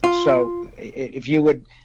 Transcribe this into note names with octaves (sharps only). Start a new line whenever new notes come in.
F4